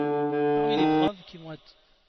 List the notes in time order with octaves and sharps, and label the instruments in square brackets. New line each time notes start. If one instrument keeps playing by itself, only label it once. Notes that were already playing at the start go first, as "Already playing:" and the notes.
Already playing: [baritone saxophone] D3
D3
D#3